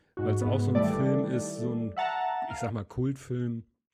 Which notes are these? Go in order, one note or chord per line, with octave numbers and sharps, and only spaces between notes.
G#2 F#4
G#2 B3
D#3 E3 G3 A3 D5
E5 F#5 A5 A#5
F5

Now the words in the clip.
weil es auch so ein Film ist, so ein, ich sag mal, Kultfilm,